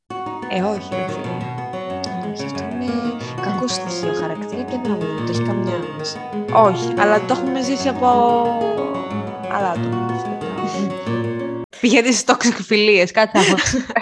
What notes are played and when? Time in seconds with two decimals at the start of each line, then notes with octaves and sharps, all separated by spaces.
0.10 F#4
0.26 D#4
0.42 B3
0.58 F#2
0.75 B3
0.92 F#3
1.09 D#3
1.24 B2
1.41 B2
1.58 B3
1.73 F#3
1.90 F#2
2.06 B3
2.23 G#3
2.39 C#3
2.55 F#2
2.71 F#2
2.88 A#3
3.05 D#3
3.20 B2
3.38 F#4
3.54 B3
3.70 F#3
3.86 F3
4.03 G#4
4.19 D#4
4.35 G#3
4.52 F#2
4.68 D#4
4.85 G#3
5.01 D#3
5.18 A#2
5.34 A#2
5.51 G#3
5.67 F3
5.82 D#3
5.99 D#3
6.15 B3
6.33 G#3
6.48 B2
6.65 F4
6.81 A#3
6.97 F#3
7.14 B2
7.31 F4
7.46 B3
7.63 F#3
7.79 F#2
7.95 D#4
8.12 G#3
8.29 D#3
8.45 D#3
8.61 G#4
8.77 C#4
8.94 F#3
9.10 G#2
9.27 B3
9.43 F#3
9.60 D#3
9.75 A#2
9.92 F#4
10.09 B3
10.25 G#3
10.41 D#3
10.58 F#4
10.74 C#4
10.90 F#3
11.06 A#2
11.24 A#2
11.39 C#4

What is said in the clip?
Ε, όχι ρε φίλε. Όχι, αυτό είναι κακό στοιχείο χαρακτήρα και δεν νομίζω ότι το έχει καμιά μας. Όχι, αλλά το έχουμε ζήσει από άλλα άτομα αυτό το πράγμα. Πηγαίνει στις τοξικοφιλίε, κάτι άλλο.